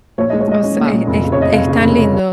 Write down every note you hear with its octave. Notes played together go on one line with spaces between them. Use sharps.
A#1 C#5
G#3 D#5
C#5
G#3 D#5
C#4
A#2
A#2
F1
C#3
C#5
F1 D#5
F1 F5
C#3
F1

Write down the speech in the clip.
es, tan lindo.